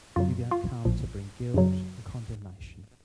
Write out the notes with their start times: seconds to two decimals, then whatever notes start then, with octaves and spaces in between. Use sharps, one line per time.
0.16 F#2 C#3 F#3 F4
0.51 F4
0.85 A#1 A#2 F3
1.54 F#2 C#3 F#3